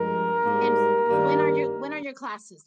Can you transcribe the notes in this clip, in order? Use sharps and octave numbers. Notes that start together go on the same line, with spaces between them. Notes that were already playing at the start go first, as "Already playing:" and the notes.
Already playing: G2 F3 G#3 A#4
G#2 G3 A#3
G2 D#3 G3 A#3